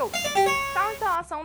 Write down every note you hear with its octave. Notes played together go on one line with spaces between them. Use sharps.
F5
D5
G4
C#5